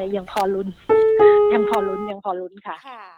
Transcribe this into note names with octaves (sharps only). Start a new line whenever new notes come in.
A4
G#4